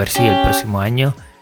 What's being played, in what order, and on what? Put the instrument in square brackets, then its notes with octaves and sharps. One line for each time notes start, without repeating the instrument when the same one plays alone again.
[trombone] C#4 [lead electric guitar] G4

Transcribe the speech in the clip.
ver si el próximo año